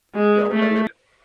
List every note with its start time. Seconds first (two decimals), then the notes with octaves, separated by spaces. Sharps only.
0.15 G#3
0.52 A3